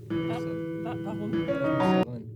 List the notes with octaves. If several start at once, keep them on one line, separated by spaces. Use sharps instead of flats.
E3
E3
C#4
D#4
F#3